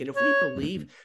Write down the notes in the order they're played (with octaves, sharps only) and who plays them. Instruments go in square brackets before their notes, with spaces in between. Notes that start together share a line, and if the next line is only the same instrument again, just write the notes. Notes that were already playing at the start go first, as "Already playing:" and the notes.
[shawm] C#5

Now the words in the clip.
And if we believe mm-hmm.